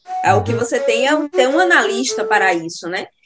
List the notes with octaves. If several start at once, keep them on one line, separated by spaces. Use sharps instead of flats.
F#5
A#4
C#5
D4
F#4
C#5
G4
A4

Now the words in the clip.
Uhum. O que uhum. você tem é ter um analista para isso, né?